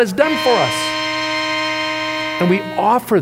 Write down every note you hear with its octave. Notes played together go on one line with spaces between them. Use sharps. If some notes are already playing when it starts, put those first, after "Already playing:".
B3 C4 D#4 C6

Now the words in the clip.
has done for us. And we offer